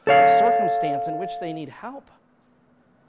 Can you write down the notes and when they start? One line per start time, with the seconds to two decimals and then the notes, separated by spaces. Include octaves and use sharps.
0.07 A4 C#5 F5